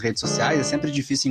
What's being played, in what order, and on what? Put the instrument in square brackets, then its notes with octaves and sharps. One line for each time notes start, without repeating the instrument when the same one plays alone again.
[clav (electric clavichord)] D3 F3 [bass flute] G#3 [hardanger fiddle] D4